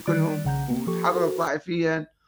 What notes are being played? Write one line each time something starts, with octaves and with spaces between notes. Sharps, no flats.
D#3 G3 D5 F#6 A6 D7
A#1 C#3 F#5 A#5 G6
A#3
F3 G4 A4 C#6
F#4 A4 A#4 C5